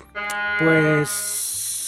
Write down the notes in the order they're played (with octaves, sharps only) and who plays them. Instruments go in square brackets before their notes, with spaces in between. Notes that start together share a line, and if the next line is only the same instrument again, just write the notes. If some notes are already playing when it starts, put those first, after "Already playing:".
[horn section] G#3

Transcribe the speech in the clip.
Pues